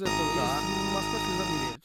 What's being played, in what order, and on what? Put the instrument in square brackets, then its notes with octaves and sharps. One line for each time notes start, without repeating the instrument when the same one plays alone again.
[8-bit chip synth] G#1 A#5 D#6